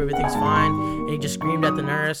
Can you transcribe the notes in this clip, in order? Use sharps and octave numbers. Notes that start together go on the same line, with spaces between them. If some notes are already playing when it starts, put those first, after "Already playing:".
Already playing: C#3
B3 F#5
G#5
G#2 A5
C6
D#3 C#6
G3
A#3
F#2
D#3 C#6
F#3 D#6
G3 B5